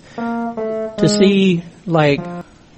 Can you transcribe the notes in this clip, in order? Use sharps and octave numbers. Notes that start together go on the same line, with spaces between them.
A#3
A3
G#3
F3